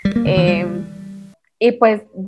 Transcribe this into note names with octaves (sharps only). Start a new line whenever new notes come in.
G3
A#3
D3
E3
G3